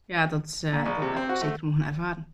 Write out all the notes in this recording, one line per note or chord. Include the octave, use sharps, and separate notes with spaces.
A#2
A#1
C3
C4
F#4
A3